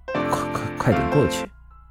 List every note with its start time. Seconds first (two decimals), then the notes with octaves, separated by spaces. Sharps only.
0.08 C5
0.14 F2 C3 A3 D4 D5
0.92 F2 F3 A3 C4 F5
1.12 C5